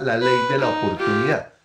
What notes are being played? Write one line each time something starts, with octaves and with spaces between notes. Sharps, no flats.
B4
D#4
F4 G4